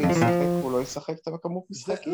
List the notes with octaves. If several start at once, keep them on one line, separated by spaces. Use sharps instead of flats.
F2
F3
E3
A#2
F3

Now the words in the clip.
לא ישחק, הוא לא ישחק את הכמות משחקים.